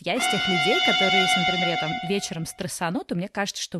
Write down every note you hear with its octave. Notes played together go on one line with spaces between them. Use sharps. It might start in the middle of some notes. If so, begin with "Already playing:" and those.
F5 F#5